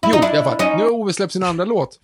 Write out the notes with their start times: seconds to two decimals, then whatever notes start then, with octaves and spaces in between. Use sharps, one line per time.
0.03 E4
0.13 D#4
0.22 D4 E4
0.59 C#4 D#4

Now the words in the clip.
Jo, i alla fall. Nu har Ove släppt sin andra låt.